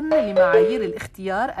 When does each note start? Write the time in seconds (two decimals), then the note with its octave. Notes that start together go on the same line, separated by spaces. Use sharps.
0.11 D#5
0.36 C#5
0.53 A4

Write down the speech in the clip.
لمعايير الاختيار